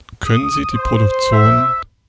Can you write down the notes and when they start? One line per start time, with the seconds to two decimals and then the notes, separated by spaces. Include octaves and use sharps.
0.23 D#6
0.72 C5
1.31 E5